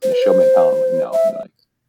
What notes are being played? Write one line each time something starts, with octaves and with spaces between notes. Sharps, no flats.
C5
B4
C5
E5